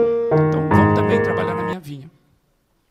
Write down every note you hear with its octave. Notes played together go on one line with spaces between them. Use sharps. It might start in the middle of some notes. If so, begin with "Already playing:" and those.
Already playing: A#3
D#3
G#2
A#3